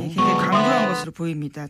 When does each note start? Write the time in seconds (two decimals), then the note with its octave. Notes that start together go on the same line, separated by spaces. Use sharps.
0.18 D3 F3 F#3 G#3 B3 C#6
0.53 D3 B3 C5 E5 C6 D#6